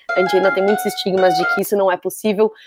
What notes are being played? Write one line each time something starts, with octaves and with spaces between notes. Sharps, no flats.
F5
G#5
F5
F#5
F#5
D#5
F5